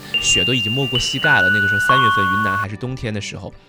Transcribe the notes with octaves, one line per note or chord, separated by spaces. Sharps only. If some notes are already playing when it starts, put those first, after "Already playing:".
F7
F#7
F#6
C#6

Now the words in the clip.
雪都已经没过膝盖了。那个时候三月份，云南还是冬天的时候。